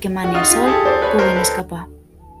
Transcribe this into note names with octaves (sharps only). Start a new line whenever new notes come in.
F#4
D#4 F4
F4 G4
G#4
G4 A4
C5 D5
B4 C#5
A#4 C5
A4 B4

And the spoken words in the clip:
que Mane i Sol puguin escapar.